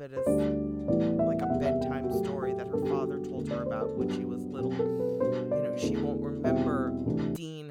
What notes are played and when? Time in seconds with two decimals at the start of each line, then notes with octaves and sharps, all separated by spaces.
0.17 C5
0.26 D2 D3 G3 D4 D5
0.88 A2 E3 G3 B3 E4 D5
1.19 E5
1.41 F#5
1.50 E2 C3 G3 E5
1.65 E5
1.81 G5
2.04 F#4
2.11 A2 F#3 A3 G4
2.42 G4
2.73 F#2 D3 G3 B3 D4 A4
2.82 G4
2.91 F#4
3.00 G4
3.35 E2 D3 A3
3.51 D5
3.66 C5
3.81 A4
3.97 G2 F#3 B3 D4 G4
4.58 B2 F#3 C4 G4
4.79 A4
4.99 B4
5.20 B2 G3 B3 D4 C5
5.51 D5
5.82 E2 D3 A3 E4
6.44 E2 B2 G3 C4 E4 E5
7.06 D2 C3 E3 A3 D4